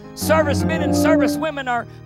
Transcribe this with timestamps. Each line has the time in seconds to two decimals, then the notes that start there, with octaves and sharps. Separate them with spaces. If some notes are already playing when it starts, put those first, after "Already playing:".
0.21 F#2 D#4
0.41 F#2
0.60 F3
0.78 F#2 D4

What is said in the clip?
servicemen and servicewomen are